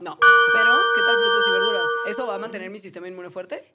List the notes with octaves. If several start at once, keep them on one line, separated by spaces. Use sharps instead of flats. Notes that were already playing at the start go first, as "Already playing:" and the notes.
A#4 D6 F#6 G6